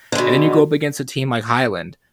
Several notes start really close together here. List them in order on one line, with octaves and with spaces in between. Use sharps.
D3 G#3 B2